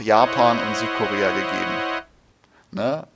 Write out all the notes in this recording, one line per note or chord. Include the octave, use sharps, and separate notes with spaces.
E4 C5 C#5 D#5 F#5